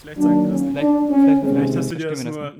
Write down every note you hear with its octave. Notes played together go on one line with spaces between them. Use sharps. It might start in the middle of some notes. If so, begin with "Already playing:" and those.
D#3 F#3 A#3 D4
C#4
D4
C#4
C3 D#3 G#3 C4 C#4